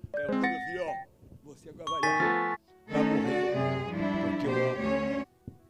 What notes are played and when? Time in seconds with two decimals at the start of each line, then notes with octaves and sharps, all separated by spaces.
0.14 D5 G6
0.29 G#3 C4 C5
0.44 F#5 A6 A#6 C#7
0.88 G5
1.87 C#6
2.03 D#3 G#5 A6 B6
2.20 F3 A3 B3
2.90 D#3 A3 C#4 D#4 A4 A#4
3.21 F#4 D5
3.54 F#2 C3 G#4
3.90 G2 F3 G3 D4 E4
4.44 B2 A#3 G4 C5
4.78 D2 D3 C#4 C#5